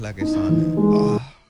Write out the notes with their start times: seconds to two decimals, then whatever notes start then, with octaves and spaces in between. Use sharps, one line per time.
0.21 D#4
0.49 E3
0.77 G#3